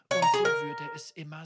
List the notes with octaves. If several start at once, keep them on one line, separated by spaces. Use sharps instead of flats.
C#5
A#5
G#4
A#4